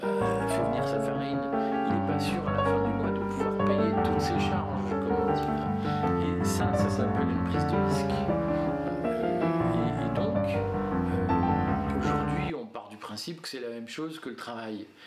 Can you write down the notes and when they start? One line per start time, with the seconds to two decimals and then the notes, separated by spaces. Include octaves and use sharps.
0.03 G3 A#4
0.15 A#4
0.21 A1 C#5
0.39 C#4 A#4
0.51 E5
0.59 C#3 D5
0.77 C#3 C#5
0.96 A3
1.16 C#3
1.33 C#3
1.53 A3 G4
1.71 C#4 G4
1.90 G2
2.08 D3
2.28 G1
2.47 G1 C#5
2.58 C#5
2.65 C#4 A#4
2.85 A#3
3.04 G3
3.21 G3
3.40 G3 A4
3.59 G2 C#5
3.69 D5
3.78 A3 A4
3.93 G4
3.97 E2 A4
4.06 G4
4.16 D3
4.22 G4
4.35 G2
4.53 G2
4.73 G2
4.91 C#4 A4
5.09 D2 A#4
5.18 A4
5.28 D3 G4
5.48 A3
5.66 G2
5.85 D3
6.03 F2 A4
6.23 F2
6.41 G2
6.60 A1
6.73 D5
6.79 G2 C#5
6.98 A3
7.16 F2
7.35 F2
7.54 D3
7.73 G3
7.91 C#3
8.09 C#2
8.28 E3 D5
8.48 D4
8.67 C#3
8.86 F3
9.04 A#3 E5
9.22 F3 F5
9.41 E3 E5
9.60 A#1
9.80 D3
9.97 C#4
10.17 G2 D5
10.35 G2 D5
10.54 G1 A#4
10.74 G1
10.91 F2
11.11 G1
11.29 F2 A5
11.43 G5
11.48 D3 A5
11.67 C#2
11.86 C#2
12.05 D3
12.23 D3